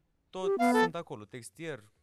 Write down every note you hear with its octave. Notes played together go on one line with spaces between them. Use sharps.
G4
B3 F5
A4